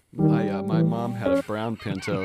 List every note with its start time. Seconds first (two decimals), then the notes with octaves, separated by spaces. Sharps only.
0.19 D#3 G3
0.72 E3
1.26 C#4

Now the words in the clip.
I uh, my mom had a brown Pinto.